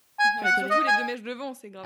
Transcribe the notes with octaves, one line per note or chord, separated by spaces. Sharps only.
G#5
F#5
D#5
G#5